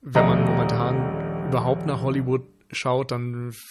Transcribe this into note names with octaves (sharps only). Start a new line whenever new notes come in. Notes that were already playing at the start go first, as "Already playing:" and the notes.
D#1 A#1 A3 D#5 A#5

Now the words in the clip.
wenn man momentan überhaupt nach Hollywood schaut, dann